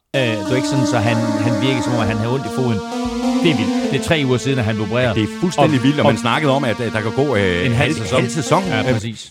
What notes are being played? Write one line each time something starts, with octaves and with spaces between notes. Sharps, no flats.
D#4
D4
D4
C#4
A#3
A#3
B3
C4
A3
A#3
C4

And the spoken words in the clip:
Øh, det var ikke sådan, så han, han virkede som om, at han havde ondt i foden det er vildt. Det er tre uger siden, at han blev opereret. Ja, det er fuldstændig og, vildt, og man snakkede om, at der kan gå øh, en halv sæson. Halv sæson. Ja, præcis.